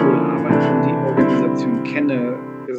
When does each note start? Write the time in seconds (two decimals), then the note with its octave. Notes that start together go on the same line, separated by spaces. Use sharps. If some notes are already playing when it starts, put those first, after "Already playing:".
Already playing: D3 F3 A#3 C#4 E4
0.49 C3 E3 A3 D4
1.17 D3 G3 C4 E4